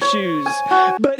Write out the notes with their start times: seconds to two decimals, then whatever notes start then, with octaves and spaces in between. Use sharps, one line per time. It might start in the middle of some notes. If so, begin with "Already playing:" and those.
0.01 C#5
0.46 G#5
0.71 F#4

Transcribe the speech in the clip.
shoes, but